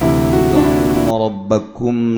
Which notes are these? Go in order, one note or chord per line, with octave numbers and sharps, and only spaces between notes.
D2 C3 E3 E4
F#4
D4
E4
F#4
E4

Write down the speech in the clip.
ud'u rabbakum